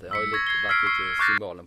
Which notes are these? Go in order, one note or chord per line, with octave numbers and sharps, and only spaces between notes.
E6 B6 C#7
C#6 G#6 A#6
G#6 C7 G7
E6 F6 B6 C7 D7
C#6 E6 C7
C#6 D6 F#6 G6 A6 A#6